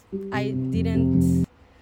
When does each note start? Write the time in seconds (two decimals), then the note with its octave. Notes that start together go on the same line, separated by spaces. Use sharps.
0.12 G3
0.33 C3
0.53 C3
0.73 F1
0.94 C3
1.14 F1